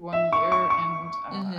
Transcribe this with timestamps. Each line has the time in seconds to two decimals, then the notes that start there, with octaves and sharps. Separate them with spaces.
0.13 E5
0.33 C#6
0.52 C#6
0.70 C#6